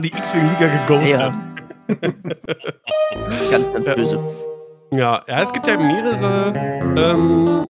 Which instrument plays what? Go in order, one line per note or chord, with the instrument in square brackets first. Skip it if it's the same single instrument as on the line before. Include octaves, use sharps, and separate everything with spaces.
[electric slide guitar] E2 G2 B3 [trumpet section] G3 [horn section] G4 E5
[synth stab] D#5
A1
G4
D#3
[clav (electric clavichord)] B3
D4
G#5
B2
G#3
C#3
F2
A3
F2
D4